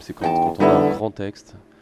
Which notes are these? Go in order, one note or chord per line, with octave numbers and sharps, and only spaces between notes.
E2 D#4 G5 A5
D3 G3 B3 D#4 E4